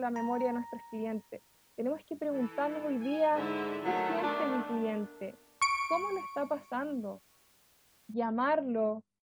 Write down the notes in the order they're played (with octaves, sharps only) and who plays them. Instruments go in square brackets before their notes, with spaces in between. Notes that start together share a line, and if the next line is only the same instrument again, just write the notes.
[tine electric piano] A#5
[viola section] E3 A4
G#5
[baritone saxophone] G#2 [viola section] D3 E4 E5
[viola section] D#3 A3 B3 [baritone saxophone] F#3
[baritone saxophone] D4
[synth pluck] C#6 D7